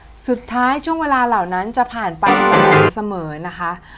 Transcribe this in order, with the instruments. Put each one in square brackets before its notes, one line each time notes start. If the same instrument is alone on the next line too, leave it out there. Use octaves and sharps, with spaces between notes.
[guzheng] G3 A#3 B3 D4 F4 A4
D#3 F3 F#3 G4 A4
G#2 D#3 G#4 F5 C6